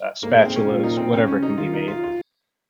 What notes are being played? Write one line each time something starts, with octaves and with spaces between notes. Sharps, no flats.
G#2 A#3
G#3
C4
C#4
A#2 F4
D#4
C4
C#3 C4
C#4
D#4
D#3 F4
D#4
F4
F4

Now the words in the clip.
uh, spatulas whatever can be made